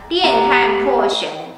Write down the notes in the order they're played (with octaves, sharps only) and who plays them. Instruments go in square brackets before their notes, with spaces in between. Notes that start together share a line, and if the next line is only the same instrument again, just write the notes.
[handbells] B3 G4 A#5